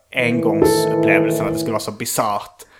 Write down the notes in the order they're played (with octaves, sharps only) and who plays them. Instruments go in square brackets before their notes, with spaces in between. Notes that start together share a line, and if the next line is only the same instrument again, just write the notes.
[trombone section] A2 D#3 E3
[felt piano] A4